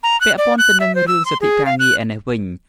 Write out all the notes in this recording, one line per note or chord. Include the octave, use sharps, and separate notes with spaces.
A#5
F#6
D5
F#6
E5
C5
E6
C6
G#4
F5
F#6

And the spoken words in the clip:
ពាក់ព័ន្ធទៅនឹងរឿងសិទ្ធិការងារឯនេះវិញ